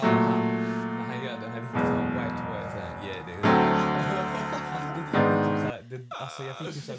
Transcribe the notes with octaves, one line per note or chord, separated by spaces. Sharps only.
A#2 F#3 A3
F#1 E2 B2 G#3
D2 D3 F#3 A3 C4
G#2 D#3 G#3 B3 D4